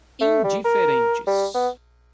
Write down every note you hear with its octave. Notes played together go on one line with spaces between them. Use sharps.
A3
G3
A#4
G3
B3